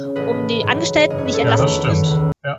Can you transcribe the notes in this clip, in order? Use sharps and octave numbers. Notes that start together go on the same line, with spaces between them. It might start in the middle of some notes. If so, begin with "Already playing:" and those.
Already playing: C#3
A1 B4 D#5
G#2 F#3
F#1 D#5
C#5
B4
A4 C#5
E2 D#3 A3
C#2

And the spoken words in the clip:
um die Angestellten nicht entlassen ja, zu müssen. Ja.